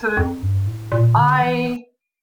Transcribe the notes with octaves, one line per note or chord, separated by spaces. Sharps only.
F2
G2
A2
A#2
D3
E3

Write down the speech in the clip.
sort of I